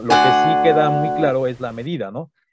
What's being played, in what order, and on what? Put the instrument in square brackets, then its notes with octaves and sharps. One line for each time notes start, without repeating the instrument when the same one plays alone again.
[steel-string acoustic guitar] D2 D4 F#5 G#5